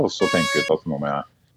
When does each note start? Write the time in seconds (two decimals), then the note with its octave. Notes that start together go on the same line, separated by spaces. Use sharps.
0.21 C#5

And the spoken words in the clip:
og så tenke ut at nå må, jeg,